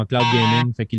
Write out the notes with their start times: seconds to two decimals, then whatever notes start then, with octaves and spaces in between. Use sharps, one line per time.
0.20 D#3
0.32 F3
0.42 D#3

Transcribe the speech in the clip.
en cloud gaming, fait qu'ils